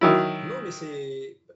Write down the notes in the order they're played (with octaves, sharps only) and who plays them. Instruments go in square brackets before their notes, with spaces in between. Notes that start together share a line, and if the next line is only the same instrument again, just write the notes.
[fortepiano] D#3 F#3 E4